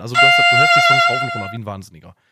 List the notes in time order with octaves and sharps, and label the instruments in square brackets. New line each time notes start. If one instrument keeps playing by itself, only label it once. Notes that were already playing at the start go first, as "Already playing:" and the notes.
[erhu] F5